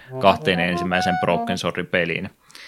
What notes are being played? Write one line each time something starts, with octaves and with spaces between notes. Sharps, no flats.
C3
A#3
D#3
B3
F4
F#5
F#5
A#3
A#3